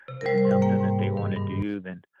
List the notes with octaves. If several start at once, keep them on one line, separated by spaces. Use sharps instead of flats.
C3
A#4
G3 C5
C5
G#2
G5
A#3 G5
G#2
G2
D#3
G2